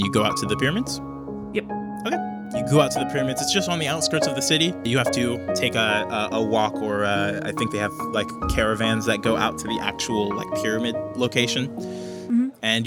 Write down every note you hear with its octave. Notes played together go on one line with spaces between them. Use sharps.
C#3 C#6
D#6
C#6
C#2
C#4
G#3
G#3 G#5
G#3 F#5
C#2 D#5
D#5
C#4 F#5
D#5
F#2 F#5
D#5
C#4
D#5
D#5
C#4 C#5
F#2
F#2 C#5
F#3 D#5
C#4 A#5
C#4
C#4
D#3
D#3 C#6
A#3 C#6
C#4 D#6
C#4 C#6
D#2 C#6
C#4 A#5
F#3 A#5
C#6
G#2 D#5
D#5
G#2 D#5
A#3
F#3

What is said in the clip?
you go out to the pyramids. Yep. Okay. You go out to the pyramids. It's just on the outskirts of the city. You have to take a, a, a walk, or uh, I think they have like caravans that go out to the actual like pyramid location. And